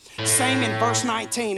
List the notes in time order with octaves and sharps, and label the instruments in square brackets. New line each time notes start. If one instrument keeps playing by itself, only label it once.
[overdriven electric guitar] A2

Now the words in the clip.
Same in verse 19.